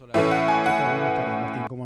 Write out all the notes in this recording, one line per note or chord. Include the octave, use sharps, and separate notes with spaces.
A2 E3 A3 C#4 E5
F#5
G#5
F#5